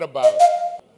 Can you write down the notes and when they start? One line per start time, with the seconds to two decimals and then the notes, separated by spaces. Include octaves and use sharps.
0.23 D#5
0.40 F5